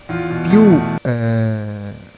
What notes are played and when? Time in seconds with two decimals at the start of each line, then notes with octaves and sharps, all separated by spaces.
0.09 E2 F4
0.30 B2
0.50 B2 A3
0.71 E2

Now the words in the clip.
più eh,